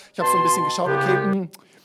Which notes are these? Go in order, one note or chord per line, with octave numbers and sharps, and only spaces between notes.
B2 A5 C6
C2 C#3 B3 G4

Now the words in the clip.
Ich habe so ein bisschen geschaut, okay, mh, hm,